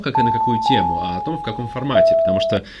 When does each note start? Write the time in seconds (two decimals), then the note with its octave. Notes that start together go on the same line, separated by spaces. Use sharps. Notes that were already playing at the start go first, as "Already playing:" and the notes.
0.15 A5
0.41 A5
0.66 G#5
1.95 E5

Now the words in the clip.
как и на какую тему, а о том, в каком формате. Потому что,